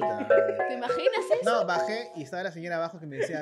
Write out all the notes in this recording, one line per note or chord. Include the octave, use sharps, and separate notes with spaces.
F#4 E5 G#5
B4 C#5 E5
F#4 D#5 F#5
B4
F#4
B4
F#4 E5 G#5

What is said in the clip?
Puta. ¿Te imaginas eso? No, bajé y estaba la señora abajo que me decía.